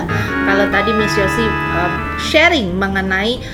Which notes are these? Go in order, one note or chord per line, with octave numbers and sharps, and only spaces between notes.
G#2 A3 A#3 D#4 G#4
C#4 F#4 A#4
D#5 E5 G#5 D#6
D2 E4 G#4 A5 B5 E6
A3 D4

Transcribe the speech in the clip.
ada. Kalau tadi Miss Yosi uh, sharing mengenai